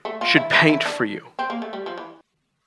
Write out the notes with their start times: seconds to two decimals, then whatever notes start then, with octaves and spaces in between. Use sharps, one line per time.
0.05 A3
0.21 F4
0.37 E4
0.53 E4
0.69 E4
0.85 D4
1.39 C4
1.50 A#3
1.62 A3
1.73 G3
1.86 F3
1.98 E3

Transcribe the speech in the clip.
should paint for you.